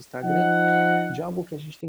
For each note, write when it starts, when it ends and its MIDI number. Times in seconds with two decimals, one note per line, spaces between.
0.23 1.18 53
0.23 1.18 63
0.23 1.18 78